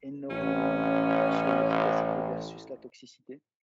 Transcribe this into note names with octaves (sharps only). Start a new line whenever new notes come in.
A1 C#4